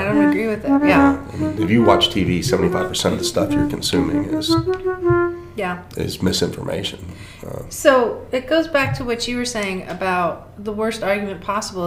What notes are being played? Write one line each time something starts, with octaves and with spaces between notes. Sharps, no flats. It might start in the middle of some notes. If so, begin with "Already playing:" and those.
D4
C#4
D4
C#4
D#4
E4
F4
F#4
G4
F#4
F4
D#4
D4
C#4
D4
D#4
E4
F#4
F#4
F4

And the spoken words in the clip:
I don't agree with it. Yeah. Uh, I mean, if you watch TV, 75% of the stuff you're consuming is, yeah. is misinformation. Uh, So it goes back to what you were saying about the worst argument possible